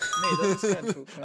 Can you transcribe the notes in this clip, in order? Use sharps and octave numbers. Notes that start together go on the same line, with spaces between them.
F#6
D#6
C6